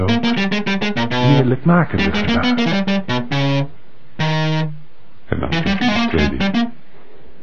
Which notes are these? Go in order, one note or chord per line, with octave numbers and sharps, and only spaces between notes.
A#3
A#3
G3
G#3
G3
G#3
A#2
B2
G3
G#3
A#3
B3
A#3
E3
G3
G3
B2
C#3
D#3
E3
G3
B3
G#3
A#3
G#3
G3
A#3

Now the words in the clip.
ook? Heerlijk makende genade. En dan is nog twee dingen.